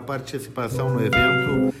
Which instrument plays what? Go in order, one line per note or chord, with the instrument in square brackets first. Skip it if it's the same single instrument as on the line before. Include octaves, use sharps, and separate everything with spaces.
[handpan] C3 B4
[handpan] F#3 [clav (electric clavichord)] F5
[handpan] G#3 C4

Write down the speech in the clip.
participação no evento